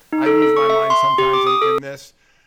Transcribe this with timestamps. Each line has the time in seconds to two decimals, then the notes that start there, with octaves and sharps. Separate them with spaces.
0.13 D#4
0.26 A4
0.42 A4
0.56 C#6
0.70 E5
0.90 C6
1.04 C6
1.18 G4
1.33 D6
1.47 D#6
1.62 A4